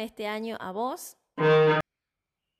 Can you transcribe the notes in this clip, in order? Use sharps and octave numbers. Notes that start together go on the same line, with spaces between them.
D#3